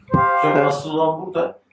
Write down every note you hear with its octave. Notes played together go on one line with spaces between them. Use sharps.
G4 C5 F5